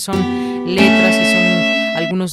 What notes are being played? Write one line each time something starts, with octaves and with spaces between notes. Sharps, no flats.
B3 G4
A3 C#4 E5 G#5